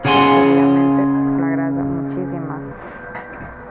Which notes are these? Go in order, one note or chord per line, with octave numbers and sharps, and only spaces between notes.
C#3 G#4 F#5 G#5 C6